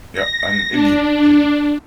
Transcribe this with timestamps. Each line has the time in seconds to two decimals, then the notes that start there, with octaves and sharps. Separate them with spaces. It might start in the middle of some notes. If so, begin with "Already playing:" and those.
0.14 A#6
0.72 D4